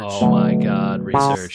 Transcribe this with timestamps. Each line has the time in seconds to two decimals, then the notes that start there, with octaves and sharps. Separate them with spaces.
0.21 B2 D3 F#3 A3
1.14 C#3